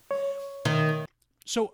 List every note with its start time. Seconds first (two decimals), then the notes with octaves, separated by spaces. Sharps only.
0.11 C#5
0.65 D#3